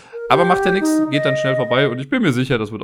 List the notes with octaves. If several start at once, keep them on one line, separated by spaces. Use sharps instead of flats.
A#4
G4
D#4
D#5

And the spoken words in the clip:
Aber macht ja nichts, geht dann schnell vorbei und ich bin mir sicher, das wird